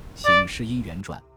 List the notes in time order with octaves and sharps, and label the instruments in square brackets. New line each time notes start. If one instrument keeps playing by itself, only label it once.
[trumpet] D5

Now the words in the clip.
《醒世姻缘传》